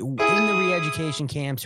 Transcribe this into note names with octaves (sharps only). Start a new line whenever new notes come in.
E4 G#4 D#6